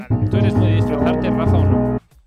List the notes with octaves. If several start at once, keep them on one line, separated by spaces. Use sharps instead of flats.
B1 A2
G#2
G#2 B2 G#3
A2
G#2
B1 G#2
B2 G#3
B1
B2 G#3
B1 F#2
B2 G#3